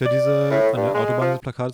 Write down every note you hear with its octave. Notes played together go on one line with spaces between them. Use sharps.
D5
A2
G2
G#3
F3